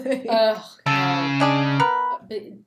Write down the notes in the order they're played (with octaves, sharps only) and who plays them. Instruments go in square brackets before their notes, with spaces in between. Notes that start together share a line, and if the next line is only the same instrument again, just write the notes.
[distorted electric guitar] C#3 [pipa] A4
[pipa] G#3 D4 G#4
B3 A#4 B4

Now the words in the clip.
oh god. Uh, but